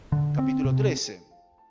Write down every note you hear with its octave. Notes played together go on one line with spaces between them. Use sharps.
D3
C4
C3